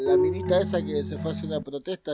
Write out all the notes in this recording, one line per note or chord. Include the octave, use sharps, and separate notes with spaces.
F#2 F#4
E3 G#3
F#2
E3 G#3